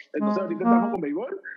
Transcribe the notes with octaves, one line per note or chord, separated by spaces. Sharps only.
G#3
A#3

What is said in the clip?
Entonces ahorita estamos con béisbol